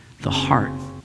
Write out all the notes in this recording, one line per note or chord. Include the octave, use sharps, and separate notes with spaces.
F#1 C#3 C4 C#4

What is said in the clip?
the heart